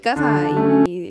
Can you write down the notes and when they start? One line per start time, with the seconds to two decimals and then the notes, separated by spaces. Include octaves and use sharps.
0.15 D3 D4
0.36 D3
0.56 A3 C#4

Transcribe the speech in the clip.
casa y